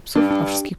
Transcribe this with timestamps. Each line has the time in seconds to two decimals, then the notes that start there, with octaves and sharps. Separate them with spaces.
0.15 G2 D4
0.31 D4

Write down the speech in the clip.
psów, dla wszystkich